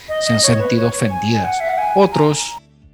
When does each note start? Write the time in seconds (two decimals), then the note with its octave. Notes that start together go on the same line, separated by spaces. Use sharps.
0.09 D#5
0.25 D#5
0.43 C#5
0.59 B4
0.76 C#5
1.10 G#5
1.33 G#5
1.44 F#5
1.60 E5
1.69 F#5
1.78 G#5
2.12 A#5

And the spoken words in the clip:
se han sentido ofendidas. Otros